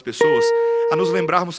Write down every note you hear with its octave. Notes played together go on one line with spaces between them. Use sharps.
A#4